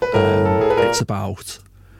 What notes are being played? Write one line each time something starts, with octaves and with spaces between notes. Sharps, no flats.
B4
A2 A#4
A4
G#4
B4
A#2 A#4